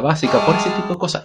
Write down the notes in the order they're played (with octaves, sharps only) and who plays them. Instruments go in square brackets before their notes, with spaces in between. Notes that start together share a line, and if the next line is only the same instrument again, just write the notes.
[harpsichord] G3 E4 [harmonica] G#3 [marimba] D#5 C#6 [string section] F#5 A5 F6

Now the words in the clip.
básica, por ese tipo de cosas.